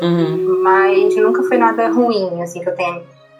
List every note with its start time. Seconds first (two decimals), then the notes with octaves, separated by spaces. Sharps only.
0.17 F#4
1.50 E4
1.85 E4